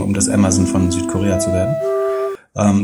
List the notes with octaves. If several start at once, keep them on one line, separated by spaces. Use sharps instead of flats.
C4
E4
E5
G4